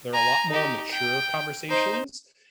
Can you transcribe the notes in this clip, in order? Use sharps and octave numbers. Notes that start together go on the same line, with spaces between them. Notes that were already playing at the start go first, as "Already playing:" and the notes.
G#5 A#5
D#4 G4
G5
D#4 C5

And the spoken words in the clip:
They're a lot more mature conversations